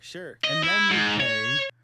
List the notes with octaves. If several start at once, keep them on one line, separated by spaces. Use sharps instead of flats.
D#5
E4
G#2
C#5